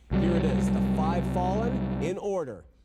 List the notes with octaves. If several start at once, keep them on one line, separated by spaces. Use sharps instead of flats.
C2 F#3 G3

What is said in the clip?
Here it is the five fallen in order